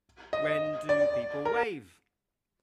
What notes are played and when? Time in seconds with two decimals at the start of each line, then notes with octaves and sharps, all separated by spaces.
0.33 D#5
0.89 D5
1.45 A#4